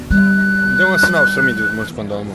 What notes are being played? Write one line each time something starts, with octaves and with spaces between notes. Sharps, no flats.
G3 F#6